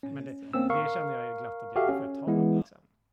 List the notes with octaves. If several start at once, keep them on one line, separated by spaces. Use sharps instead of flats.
C#4
A#3 C4 C#4 E6
A#4 F5 C#6
F#4 G4 A4 E5 F5
C#4
E3 G#3 B3 E4